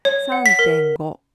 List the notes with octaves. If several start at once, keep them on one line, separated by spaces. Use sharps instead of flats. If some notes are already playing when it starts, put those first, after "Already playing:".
C#5
F#5
B6
A#4